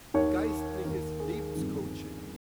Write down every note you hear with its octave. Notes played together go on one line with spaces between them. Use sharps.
D#2 D#3 C#5
D#2 D#3 A#4
G#4
G1 F2 D#3